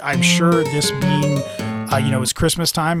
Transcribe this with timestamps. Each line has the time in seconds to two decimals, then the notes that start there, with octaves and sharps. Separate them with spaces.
0.13 F3
0.52 A#4
0.65 A4
0.83 G#3
1.02 F#3
1.22 C#5
1.36 D#5
1.59 A2
1.91 A2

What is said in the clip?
I'm sure this being uh, you know, it's Christmas time.